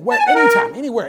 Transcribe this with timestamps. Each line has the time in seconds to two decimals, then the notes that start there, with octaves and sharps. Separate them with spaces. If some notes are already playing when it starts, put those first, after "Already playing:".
0.11 A5
0.19 G#5
0.27 F#5
0.35 A#4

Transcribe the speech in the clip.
Where? Anytime. Anywhere.